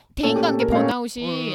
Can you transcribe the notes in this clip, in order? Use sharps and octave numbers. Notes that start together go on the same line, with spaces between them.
A#2 A3 C#4 A4
G4
A4
A#4
A#2 A3 C#4 F5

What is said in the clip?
대인관계 번아웃이 어.